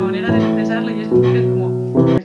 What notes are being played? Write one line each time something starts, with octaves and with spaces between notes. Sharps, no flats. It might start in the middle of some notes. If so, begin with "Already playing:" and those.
Already playing: A2 F#3
A2 E3
B2 F#3
C3 E3